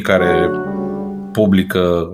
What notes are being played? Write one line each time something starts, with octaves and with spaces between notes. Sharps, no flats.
F#2 D3 F#3 A3 F#4
D2 C#3 G3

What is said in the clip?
care publică